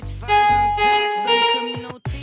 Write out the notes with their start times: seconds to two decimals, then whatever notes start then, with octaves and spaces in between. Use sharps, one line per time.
0.28 G#4
0.78 G#4
1.28 A#4